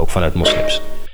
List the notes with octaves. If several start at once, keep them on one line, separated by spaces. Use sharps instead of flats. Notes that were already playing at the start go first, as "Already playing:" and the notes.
G#3 D#4 F#4 D#5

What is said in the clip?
ook vanuit moslims.